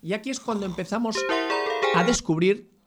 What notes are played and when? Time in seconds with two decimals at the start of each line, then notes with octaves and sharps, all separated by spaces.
1.15 G4 C5
1.29 E4 A#4 E5 F#5 C6
1.50 G#4 D5 A#5 B5
1.66 A4 F5
1.82 G4 G#4 C5 G5 G#5
1.94 F3 F6